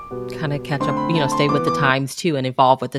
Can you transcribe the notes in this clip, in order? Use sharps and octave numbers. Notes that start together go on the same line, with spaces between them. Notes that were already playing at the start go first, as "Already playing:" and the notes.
Already playing: D6
B2 G3 B3
D3 A3 C4 C6
B5
A5
C6
E3 B3 D6
D6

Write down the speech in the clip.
kind of catch up, you know, stay with the times too and evolve with the